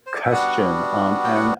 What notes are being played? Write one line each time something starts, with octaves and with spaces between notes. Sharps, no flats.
C5
D5
E5
G3 B3 D4 F#4 F#5
G5
F#5